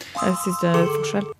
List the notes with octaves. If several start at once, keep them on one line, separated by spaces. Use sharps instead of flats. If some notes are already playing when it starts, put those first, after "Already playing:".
F5 G#5 C6 D#6 E6
C6 E6
D3 G#4 A4 D6 C#7 E7